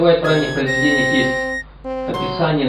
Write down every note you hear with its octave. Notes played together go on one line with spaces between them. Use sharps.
C3 G#6
C4 A#6
C4
F#3 C6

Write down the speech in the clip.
Уайт в ранних произведениях есть описание